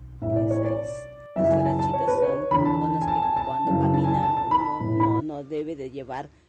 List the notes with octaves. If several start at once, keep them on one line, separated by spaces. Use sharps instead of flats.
A2 E3 E5
D5
C#5
D5
F#2 C#3 E3 E5
G#5
A5
A5
C#5
B4
C#5
E2 D3 B5
A5
G#5
A5
G#5
A5
F#2 C#3 E3
A5
G#5
A5
A5
A5
B5
A2 E3
B5